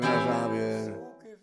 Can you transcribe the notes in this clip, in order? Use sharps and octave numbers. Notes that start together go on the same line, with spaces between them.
E3 C4 E4 G4 C#5 G#5